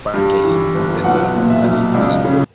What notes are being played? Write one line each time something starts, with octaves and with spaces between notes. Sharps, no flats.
G2
E3
G1
B1 F#5
A#2
E5
B1
C#2 D5
C#3